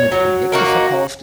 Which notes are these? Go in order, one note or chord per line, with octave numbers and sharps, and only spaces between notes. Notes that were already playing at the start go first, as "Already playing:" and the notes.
Already playing: C#5
F#3
A#3 D#4 F#4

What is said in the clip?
nur Projekte verkauft?